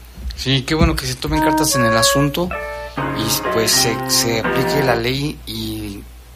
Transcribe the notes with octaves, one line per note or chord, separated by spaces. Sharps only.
D#4
C#5
A4 D5 E5
A#1 F#2 C#3 D#4 G#4 C5 F#6
F#3 F4 G#4 D#5 E5
C3 A#6 G7
E3 F3 B3 D#4 E4 G4